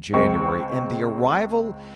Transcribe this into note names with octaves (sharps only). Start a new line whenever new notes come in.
C#2 G#3 C4 C#6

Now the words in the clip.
January. And the arrival